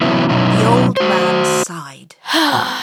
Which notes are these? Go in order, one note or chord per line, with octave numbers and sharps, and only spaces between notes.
C3 E3 F#3 B3 C#4 E4
B2 F#3 C#4 D#4 E4
F#4 C5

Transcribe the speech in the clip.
The old man sighed.